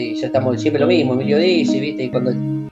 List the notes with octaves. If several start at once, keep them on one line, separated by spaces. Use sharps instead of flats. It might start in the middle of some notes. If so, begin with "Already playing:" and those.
Already playing: D#4
A2
B3
G#3
D#4
C#3